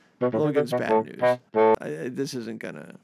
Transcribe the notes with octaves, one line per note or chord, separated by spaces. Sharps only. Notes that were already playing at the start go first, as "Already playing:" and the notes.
B2
A2
D3
D3
B2
A2
B2
A2